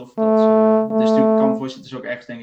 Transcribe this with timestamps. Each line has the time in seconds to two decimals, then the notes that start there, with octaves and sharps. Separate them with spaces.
0.18 A3
0.91 A3